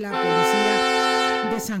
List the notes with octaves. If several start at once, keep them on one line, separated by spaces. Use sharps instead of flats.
C4 F#4 A4